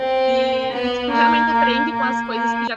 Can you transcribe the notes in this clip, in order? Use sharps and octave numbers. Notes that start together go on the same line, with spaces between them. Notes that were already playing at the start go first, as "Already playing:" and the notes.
Already playing: C4
B3
A#3
A#3
A#3
A#3